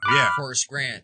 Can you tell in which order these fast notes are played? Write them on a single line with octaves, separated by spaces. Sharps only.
F#6 D6 B5 F6